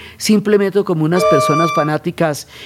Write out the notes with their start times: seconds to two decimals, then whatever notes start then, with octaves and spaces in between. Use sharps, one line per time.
1.16 A4 D#5 D6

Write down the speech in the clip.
simplemente como unas personas fanáticas